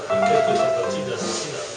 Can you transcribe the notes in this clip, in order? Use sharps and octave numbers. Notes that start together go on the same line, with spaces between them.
G2 E5
F5
E5
F3 A3 F5
E5
G2 C5
F3 A3